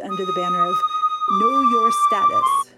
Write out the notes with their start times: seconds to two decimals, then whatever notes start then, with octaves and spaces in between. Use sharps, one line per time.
0.10 D#6
1.29 D6
2.42 C6
2.48 C#6